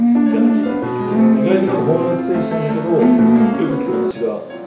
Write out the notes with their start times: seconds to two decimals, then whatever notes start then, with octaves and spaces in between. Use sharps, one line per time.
0.15 D4
0.32 D4
0.49 D4
0.66 B3
0.82 B2
0.99 G#3
1.16 C4
1.33 C4
1.50 F3
1.67 B2
1.84 C4
2.00 C4
2.18 F4
2.34 A3
2.51 A3
2.69 A3
2.85 F3
3.02 A3
3.19 B2
3.35 A#3
3.52 C#4
3.69 B3
3.87 F#3